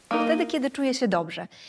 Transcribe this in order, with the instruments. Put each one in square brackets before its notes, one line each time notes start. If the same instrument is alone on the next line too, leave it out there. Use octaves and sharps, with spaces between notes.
[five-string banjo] A#3 D#4 A#4